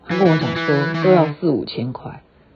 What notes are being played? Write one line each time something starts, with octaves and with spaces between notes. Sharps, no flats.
E3
E3
E3
E3
E3
D#3
D3